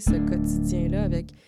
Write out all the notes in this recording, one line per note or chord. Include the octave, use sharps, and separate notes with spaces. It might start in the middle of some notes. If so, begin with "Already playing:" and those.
D1 A3 D4